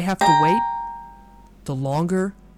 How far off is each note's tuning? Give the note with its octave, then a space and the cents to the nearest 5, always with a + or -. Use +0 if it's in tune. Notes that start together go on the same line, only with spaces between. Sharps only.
G5 +20 A#5 +0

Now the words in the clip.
have to wait, the longer